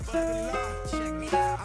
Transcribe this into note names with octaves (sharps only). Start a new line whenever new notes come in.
E4
G#4 C5 F#5
D#4
F#4 C#5 G#5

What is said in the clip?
Above the law. Check me out.